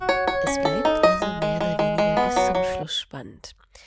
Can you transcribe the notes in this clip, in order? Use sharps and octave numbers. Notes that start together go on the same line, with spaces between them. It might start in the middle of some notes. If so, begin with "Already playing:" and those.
Already playing: F#4
C#5
C#5
C#4
A4
D#4
D#5
G#3
G#3
G#3
G#3
G#3
B3
F#3
F#3